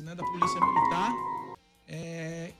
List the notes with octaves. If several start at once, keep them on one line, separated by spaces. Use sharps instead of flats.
B5
C#6
C6
A#5
B5